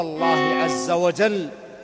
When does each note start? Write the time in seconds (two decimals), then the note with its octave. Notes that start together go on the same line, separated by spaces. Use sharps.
0.16 C4 F#4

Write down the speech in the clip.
الله عز وجل.